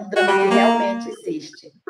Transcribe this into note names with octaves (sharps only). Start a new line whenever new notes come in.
F#4
G3
G3
A#3